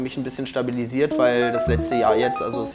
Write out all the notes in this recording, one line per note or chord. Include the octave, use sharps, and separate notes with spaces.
D#4
F#4
F5
E5
D#2
E4
F5
A4
G5
D#6
C#4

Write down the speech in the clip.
mich ein bisschen stabilisiert, weil das letzte Jahr jetzt, also das